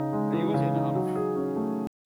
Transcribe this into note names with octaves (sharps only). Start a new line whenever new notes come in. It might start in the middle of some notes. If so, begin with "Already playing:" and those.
Already playing: C#3 D#4
G#3
E3
C#3
D#4
F#3
G#4
C#4
A3